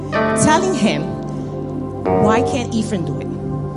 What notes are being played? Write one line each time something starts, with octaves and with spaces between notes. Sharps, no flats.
A3 D5 D#5
F#2